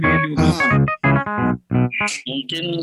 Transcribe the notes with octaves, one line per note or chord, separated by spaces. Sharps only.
E2 D#3 C#5
E2 D#3
C#5
C#2 C#3 D#5
D#5
C#2 C#3 E3 G#4
C#4
G#3
B1 B2
B1 B2
G#3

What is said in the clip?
bikin diungkapkan? Mungkin